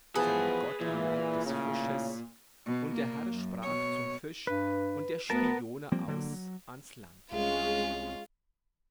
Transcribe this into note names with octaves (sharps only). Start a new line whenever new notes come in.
E3 F3 B3 G#4 B4 A5
A#2 E3
A2 C#3
B2
A#2 A#3
F#2
B2 C#5
G2 B4
D2 B3 A#4 A5
F3 G3 A#3 C4
D3 F#3 A#3
F#3
C2 G#3 C#4 F4